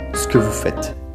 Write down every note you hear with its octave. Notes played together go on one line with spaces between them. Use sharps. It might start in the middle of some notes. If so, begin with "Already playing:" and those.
Already playing: D#3 C#4 A#4
G#4
A#2 G#3 C#4 F4
D#4